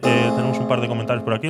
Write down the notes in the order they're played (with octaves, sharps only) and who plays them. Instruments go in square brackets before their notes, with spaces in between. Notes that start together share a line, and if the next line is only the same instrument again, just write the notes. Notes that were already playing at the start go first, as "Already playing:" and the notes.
[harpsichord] A1 C4 G#4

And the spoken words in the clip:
Eh, tenemos un par de comentarios por aquí.